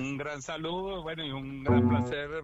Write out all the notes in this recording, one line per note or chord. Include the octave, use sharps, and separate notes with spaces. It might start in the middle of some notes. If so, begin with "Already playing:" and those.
G2 B2 A#3